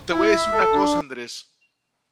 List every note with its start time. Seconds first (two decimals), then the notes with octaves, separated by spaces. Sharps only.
0.11 E4
0.32 E5
0.52 A4
0.73 D4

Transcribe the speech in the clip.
te voy a decir una cosa, Andrés.